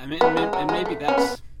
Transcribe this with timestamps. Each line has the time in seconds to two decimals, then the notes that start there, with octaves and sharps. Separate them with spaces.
0.21 B3
0.37 G#3
0.53 F#3
0.69 G#3
0.85 A3
1.08 C#4
1.18 B3